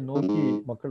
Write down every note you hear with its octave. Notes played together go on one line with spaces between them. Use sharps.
C#3
F#2
G#2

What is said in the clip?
நோக்கி மக்கள்